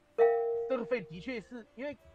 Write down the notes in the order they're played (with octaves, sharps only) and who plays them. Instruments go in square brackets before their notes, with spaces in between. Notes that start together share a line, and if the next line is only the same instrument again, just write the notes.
[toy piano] A#4 E5 F5 G5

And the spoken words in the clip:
这个费的确是因为